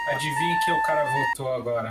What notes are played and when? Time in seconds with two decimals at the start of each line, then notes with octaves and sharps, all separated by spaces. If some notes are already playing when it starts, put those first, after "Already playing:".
Already playing: A#5
0.36 A5
1.05 A5
1.16 A#5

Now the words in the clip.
Adivinha que o cara votou agora.